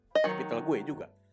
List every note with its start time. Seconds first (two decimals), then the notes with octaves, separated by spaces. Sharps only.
0.15 D#5
0.24 D#3 F#3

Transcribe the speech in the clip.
capital gue juga.